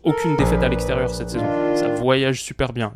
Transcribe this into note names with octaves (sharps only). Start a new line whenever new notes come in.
A4 A#4
A#1 B4
D#3 D4 F4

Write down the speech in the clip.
Aucune défaite à l'extérieur cette saison. Ça voyage super bien.